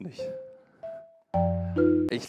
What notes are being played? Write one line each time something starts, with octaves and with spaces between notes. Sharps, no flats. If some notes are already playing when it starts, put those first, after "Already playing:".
C5
E5
F#2 F3 D5 G5
D#4 F4 B4 F6